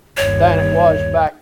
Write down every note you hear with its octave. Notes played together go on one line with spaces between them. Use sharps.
G1 D#2 C#5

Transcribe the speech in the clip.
than it was back